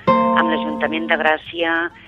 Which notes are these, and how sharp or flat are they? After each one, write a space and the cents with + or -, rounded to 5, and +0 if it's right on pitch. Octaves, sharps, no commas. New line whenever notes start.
A#3 -30 C5 +0